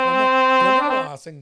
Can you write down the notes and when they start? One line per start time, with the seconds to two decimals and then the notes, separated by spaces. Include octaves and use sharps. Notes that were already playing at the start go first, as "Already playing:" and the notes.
Already playing: C4
0.81 D4
0.90 C4